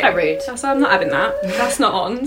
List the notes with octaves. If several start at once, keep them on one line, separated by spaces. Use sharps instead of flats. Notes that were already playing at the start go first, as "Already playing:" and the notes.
Already playing: C#5
C#5
B4
C#5
D5
C#5